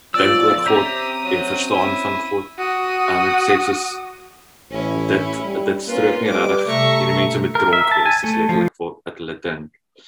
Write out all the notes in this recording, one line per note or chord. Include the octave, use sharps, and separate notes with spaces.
F3 B3 C#4 F4 D5 E6
C4 C#4 G4 C5 E5 A#5 D#6
F#3
E4
F#4 D#6
A1 C#4 E4
G3
A#3 C#4 F4 B4
G3 D6
C3 A3 E5 A#5 C#6
A#4
E5
A5
G#5
A3
F3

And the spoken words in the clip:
dink oor God en verstaan van God. Um, en gesê soos dit dit strook nie regtig hierdie mense moet dronk wees. Dis letterlik wat hulle dink.